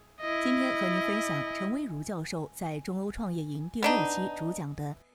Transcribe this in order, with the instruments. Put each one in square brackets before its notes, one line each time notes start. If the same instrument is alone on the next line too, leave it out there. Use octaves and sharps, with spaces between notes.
[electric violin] E4 D#5
[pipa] B3 D4 D#4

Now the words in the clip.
今天和您分享陈威如教授在中欧创业营第六期主讲的